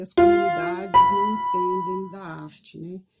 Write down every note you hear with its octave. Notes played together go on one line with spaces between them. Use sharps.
F4
B5